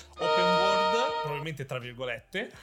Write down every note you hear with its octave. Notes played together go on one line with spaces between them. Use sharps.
A#4 D#5